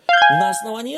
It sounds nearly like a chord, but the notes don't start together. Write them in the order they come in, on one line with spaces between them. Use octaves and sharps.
F5 G6 G#6 G#5